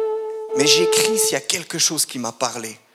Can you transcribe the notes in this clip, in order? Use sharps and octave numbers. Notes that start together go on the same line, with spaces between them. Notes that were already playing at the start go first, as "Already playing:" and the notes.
Already playing: A4
A4